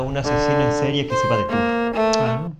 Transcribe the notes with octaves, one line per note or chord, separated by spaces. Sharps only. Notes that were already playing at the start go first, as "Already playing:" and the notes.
D3
C5
A#3
A3